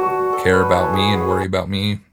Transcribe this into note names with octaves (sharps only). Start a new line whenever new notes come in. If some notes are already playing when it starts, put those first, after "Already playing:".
Already playing: F#3 B3 D4 F#4 A4 C#5
A4
B4
A3 C#4 E4 A4
G#4
F#4